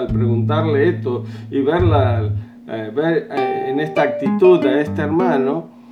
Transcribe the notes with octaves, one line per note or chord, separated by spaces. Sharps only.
A2 A3
F2 G#2
G4
D5
G#3
D#5
D4
G2
B3